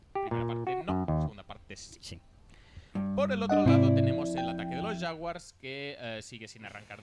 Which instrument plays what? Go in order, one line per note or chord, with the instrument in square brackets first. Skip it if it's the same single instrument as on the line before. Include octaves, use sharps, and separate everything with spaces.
[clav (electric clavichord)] G4
A#2
F#4
F#2
D#2
[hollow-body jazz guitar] G2
[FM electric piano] D4 D#5 F#5
[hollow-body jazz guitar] F2 E4 D5 [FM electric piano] G#2 C3 C4
[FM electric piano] G5